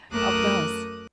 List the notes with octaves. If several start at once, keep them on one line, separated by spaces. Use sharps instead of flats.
F#2 A3 A#4 D6 D#6 F#6